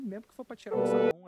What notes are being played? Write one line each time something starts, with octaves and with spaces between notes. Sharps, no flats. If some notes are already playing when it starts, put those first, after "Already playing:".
B2 G3 A#3 A4 B4